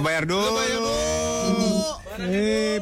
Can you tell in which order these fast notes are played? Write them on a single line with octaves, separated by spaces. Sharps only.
G3 F#3 A3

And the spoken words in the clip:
bayar dulu. Eh